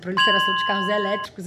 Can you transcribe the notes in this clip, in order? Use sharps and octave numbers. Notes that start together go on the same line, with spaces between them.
C6 G#6 F7 F#7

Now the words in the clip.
proliferação dos carros elétricos